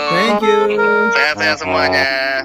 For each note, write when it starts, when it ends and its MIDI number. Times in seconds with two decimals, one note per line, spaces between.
0.07 0.25 85
0.27 0.38 56
0.42 0.65 69
0.77 1.24 70
1.34 1.53 44
1.62 2.02 42